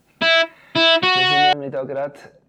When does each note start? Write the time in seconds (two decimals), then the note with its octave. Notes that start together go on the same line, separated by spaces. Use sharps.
0.22 E4
0.76 E4
1.03 F#4